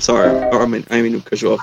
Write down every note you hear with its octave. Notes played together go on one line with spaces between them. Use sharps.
D#5
C4 D#4 G4 C5 E5
D#5 F#5